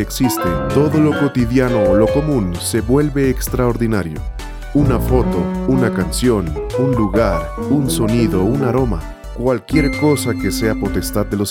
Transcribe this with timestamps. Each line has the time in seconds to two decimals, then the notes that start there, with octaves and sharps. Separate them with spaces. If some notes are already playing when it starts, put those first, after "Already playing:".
0.23 E4 F#5 A#5
0.37 A#3 C5 F5 E6
0.54 D1 G1 C#2
0.69 G#4
0.92 F#3 D#4 E5
1.11 B3 C#4 C#5 F#5 F6 G6 G7
1.68 G#3 C4 C5 D5
2.07 C#5 D#5 G#5
4.77 A#1
5.22 F#3
5.73 F#3
6.56 G#4
6.73 B4
6.97 C6
7.14 D5
7.33 C#6
7.58 A#3
7.71 E1
7.87 E3
8.02 D#5
8.18 E3
8.39 A2
8.60 G4
9.73 C4 C7